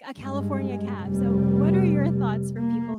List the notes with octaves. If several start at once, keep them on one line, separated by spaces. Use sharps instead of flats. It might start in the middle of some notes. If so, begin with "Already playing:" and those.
G2 G#3
F1 G3
A#3